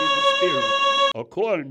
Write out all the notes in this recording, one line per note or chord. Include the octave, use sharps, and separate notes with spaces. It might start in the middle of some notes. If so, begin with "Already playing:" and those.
Already playing: C#5
C#5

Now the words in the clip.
in the spirit according